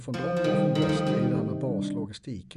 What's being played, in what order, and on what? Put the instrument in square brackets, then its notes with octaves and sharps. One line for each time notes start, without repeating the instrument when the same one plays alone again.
[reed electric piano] D2 [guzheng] F3
[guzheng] F3
[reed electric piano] C3 G3 [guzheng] D#3
[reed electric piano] D2 [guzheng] D#3
[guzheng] F3
D#3
[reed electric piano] C3 G3 [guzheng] D#3
[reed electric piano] C3
G3 D4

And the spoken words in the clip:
från dem och från väst är ju det här med baslogistik.